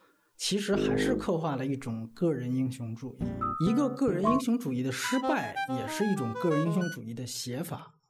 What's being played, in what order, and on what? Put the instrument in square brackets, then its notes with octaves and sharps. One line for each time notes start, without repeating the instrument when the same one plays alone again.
[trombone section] G#1
[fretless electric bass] A#1 F2 G3
[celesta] D#6 E6
[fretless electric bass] C#3 B3
D3 D#3 A3
[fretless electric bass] F#1 D#3 [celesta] E5 C6 C#6
[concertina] B5
C4
G#5
G5
C4
D#4
G#5
G4
B4
C#5
G#3
F#6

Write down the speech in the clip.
其实还是刻画了一种个人英雄主义？一个个人英雄主义的失败，也是一种个人英雄主义的写法。